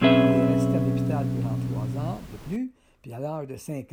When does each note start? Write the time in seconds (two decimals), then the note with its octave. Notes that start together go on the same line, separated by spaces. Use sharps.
0.01 B1 C4 C#4 G#4 B4 E5